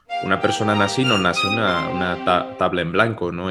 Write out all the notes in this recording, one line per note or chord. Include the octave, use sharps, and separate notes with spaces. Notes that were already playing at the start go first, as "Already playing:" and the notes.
A#3 G4 F5
G5
A#5
F6
C4 G4 D#6
C6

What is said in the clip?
una persona nace no nace una, una tabla en blanco, ¿no?